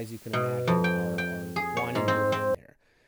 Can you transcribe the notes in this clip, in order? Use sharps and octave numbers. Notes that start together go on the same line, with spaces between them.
B2
F2
G5
G5
G#4
C#5
G#2
C4
C4